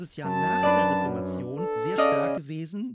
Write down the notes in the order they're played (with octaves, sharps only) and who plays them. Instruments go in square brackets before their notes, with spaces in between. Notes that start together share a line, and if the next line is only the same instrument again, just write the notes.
[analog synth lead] F#2 [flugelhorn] A5
[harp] D4 B4 D5
[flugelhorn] A4
[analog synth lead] C#3 [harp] D5 D#5 F5